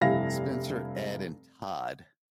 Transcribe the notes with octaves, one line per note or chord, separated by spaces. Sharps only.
F1 G2 E4 F5 A#6